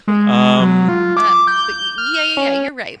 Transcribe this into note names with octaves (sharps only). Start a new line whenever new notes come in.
G#3
F#3
F4
D6
G6
F6
C#4